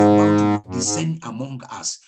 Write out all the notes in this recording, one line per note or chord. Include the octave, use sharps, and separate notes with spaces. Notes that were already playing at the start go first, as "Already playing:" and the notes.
Already playing: G#2
F#2
G#2